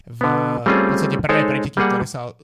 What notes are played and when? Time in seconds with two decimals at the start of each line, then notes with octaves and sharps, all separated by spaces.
0.21 D3 B3
0.66 G3 A3 C4 C#4 F4 G#4
1.29 G#3 D#4 A4 C5 C#5
1.77 G3 A#3 G#4 F#5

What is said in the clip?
v, v podstate prvé preteky, ktoré sa,